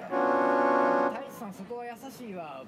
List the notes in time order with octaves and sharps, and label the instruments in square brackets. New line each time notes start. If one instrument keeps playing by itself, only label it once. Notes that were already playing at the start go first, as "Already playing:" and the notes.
[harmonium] B3 C#4 D4 F4 F#4 C#5